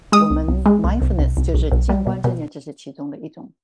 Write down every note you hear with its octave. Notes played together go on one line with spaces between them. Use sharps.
G#3 D#6
C2
C2
G#3
C2
C2
C2
C2
B1
B1
G3
B2
B2